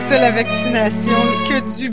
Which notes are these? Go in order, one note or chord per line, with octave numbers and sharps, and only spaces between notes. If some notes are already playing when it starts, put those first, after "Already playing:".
Already playing: B2 G#3 B3
E5
A2 F#3 A3 D#5
C#5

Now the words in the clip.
ça, la vaccination, que du